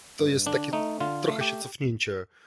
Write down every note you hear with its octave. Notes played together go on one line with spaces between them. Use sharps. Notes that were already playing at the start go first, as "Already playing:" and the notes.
G2
D3 D4
A3 D#4
D3 F4
A3
G4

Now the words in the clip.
to jest takie trochę się cofnięcie